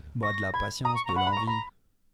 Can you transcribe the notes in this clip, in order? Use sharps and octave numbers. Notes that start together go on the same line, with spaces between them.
C#6 A#6
B5 G#6
A#5 D#6
C#6
A#5 C#6
F#5 B5
B5
A#5
C#6
A#5 B5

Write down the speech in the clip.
Bon, de la patience, de l'envie,